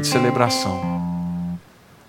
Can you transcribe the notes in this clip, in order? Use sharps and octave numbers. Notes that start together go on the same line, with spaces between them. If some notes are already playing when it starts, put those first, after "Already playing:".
Already playing: D3
C4
C4
F2